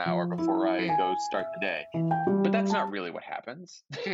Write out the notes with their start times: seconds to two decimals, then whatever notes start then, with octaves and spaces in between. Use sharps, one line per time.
0.06 F3
0.38 E4
0.89 G#5
1.36 E5
1.94 E3
2.11 G5
2.27 G3
2.70 A5